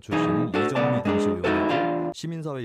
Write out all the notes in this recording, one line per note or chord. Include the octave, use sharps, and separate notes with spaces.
B1 E3 D#4 G#4
D4 F#4 A4
B1 B2 B3 D5 A5
G#3 D4 G#4
G#3 D#4 E4 F#4 A4 B4
E2 D4 F4 F5 C6